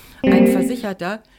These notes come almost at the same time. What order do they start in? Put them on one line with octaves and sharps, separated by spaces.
C4 G3 A#3